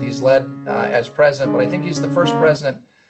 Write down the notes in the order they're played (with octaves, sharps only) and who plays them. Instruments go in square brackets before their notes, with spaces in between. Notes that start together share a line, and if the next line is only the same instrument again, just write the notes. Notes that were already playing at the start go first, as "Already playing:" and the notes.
Already playing: [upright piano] C#3 C#4
[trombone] G#3
[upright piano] D3 D4 [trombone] G#3
[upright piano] D3 D4
C#3 C#4
[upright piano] D3 D4 [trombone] A#3